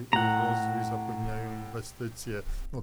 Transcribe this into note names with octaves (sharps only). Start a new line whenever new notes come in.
A2 F#5 A#5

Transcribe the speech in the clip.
y, rozwój zapewniają inwestycje. No,